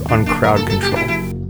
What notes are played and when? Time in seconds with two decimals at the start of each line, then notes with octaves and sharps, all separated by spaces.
0.09 D4
0.26 D4
0.44 A#4
0.56 A4
0.70 A4
0.83 G4
0.91 D4
0.96 E4
1.08 E4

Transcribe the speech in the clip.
on crowd control.